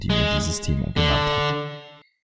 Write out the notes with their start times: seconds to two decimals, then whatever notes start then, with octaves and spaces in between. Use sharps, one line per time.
0.10 G#3
0.96 D3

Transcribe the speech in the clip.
die mir dieses Thema genannt hat.